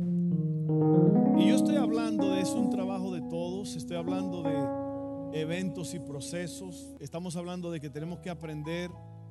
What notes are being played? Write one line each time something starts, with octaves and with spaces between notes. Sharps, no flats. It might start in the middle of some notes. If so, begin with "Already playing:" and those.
Already playing: F3
D#3
D#3
D#3
F3
G#3
B3
C#4
D#4
C#4
B3
C#4
C#4